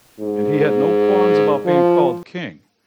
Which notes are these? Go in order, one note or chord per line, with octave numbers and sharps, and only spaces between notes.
G#2
F3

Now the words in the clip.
And he had no qualms about being called king.